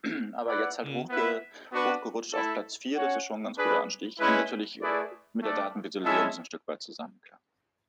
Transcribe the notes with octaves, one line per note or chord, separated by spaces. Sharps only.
E4 B4 D5 F#5
B3 E4 B4 E5
B3 D4 F#4 B4
A3 E4 A4
C#4 F#4 C#5 F#5
D4 G#4 B4
G#3 C#4 E4 B4
A3 E4 G#4 B4 D5
A3 D4 A4 D5
G#3 C#4 E4 A4 E5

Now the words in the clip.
aber jetzt halt mhm. hochge, hochgerutscht auf Platz 4, das ist schon ein ganz guter Anstieg. Hängt natürlich äh, mit der Datenvisualisierung so ein Stück weit zusammen, klar.